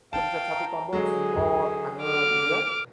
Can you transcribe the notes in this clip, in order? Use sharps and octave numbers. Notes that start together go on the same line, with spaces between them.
F5 G5 A5
A#5
D3 F#3 G#3 G#4
D3 D6 F6